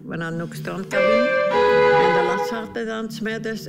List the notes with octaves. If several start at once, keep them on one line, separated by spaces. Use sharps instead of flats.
C5 D5
G#4 B4